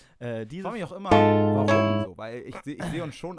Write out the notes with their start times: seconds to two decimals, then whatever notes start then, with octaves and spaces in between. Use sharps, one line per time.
1.11 G#2 F4 A4 D#5 A5
1.68 C#4 D#4 E4 C#5